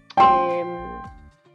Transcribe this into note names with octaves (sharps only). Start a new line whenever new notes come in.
G5 C6